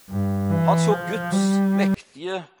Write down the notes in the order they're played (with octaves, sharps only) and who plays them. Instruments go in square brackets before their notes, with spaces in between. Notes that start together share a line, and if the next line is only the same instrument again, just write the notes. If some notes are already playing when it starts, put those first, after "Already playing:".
[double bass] G2
E3
F3
G3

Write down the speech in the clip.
Han så Guds mektige